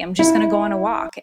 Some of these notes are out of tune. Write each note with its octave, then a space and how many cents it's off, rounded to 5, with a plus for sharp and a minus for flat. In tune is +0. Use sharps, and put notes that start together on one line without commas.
E4 -15